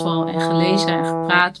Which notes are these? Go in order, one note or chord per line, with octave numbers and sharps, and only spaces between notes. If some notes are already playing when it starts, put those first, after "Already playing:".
Already playing: E3
E3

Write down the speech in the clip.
vooral. En gelezen en gepraat